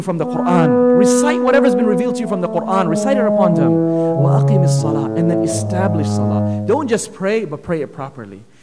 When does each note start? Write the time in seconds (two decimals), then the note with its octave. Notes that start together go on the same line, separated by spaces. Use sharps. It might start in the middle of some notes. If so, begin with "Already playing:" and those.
0.21 B3
2.19 A3
2.84 G#3
3.49 E3
4.16 C#3
4.81 A2
5.46 G#2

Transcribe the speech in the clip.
from the Quran. Recite whatever has been revealed to you from the Quran. Recite it upon them. وَأَقِمِ الصَّلَاةِ And then establish salah. Don't just pray, but pray it properly.